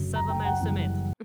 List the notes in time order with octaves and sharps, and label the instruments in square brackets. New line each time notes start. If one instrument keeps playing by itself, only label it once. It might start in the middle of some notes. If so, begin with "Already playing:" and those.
Already playing: [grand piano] F#1 F#2 D3 F#3
A#5
G5
F#5
F#1 F#2 E3 G3